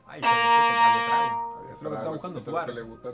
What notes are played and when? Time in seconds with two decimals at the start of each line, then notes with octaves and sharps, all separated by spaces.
0.22 A#3 A#4